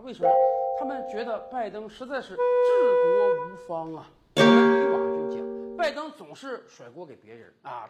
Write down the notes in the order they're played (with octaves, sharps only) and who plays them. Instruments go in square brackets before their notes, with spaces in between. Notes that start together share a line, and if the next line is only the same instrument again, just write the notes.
[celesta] A#4 C5 F5 G5
[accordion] B4
[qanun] A#3 G4 C#5 F5